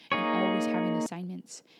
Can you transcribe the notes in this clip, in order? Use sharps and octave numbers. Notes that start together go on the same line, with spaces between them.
A#3 D#4 G#4 C#5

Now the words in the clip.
and always having assignments.